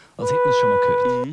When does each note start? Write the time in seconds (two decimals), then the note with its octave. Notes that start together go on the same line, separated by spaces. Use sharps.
0.23 B4